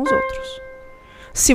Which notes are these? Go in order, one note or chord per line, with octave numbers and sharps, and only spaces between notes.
C5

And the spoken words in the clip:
os outros. Se